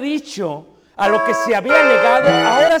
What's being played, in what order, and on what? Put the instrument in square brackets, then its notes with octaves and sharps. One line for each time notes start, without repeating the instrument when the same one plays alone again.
[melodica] E4 C#5
[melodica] G#4 A4 A#5 [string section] C5 [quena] D5 [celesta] F6 D7
[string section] E3 F#5 F#6 [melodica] G#4